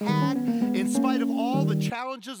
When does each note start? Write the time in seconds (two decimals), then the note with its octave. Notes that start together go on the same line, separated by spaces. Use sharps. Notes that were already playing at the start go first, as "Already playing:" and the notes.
0.01 G#3
0.08 D#3 G3
0.22 C#4
0.36 B3
0.48 A#3
0.61 G#3 B3
0.95 A#3 C#4
1.53 D#3 G3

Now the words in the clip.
had. In spite of all the challenges